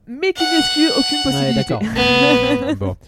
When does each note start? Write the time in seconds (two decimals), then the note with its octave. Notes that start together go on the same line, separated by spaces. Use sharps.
0.37 F#5
1.96 B3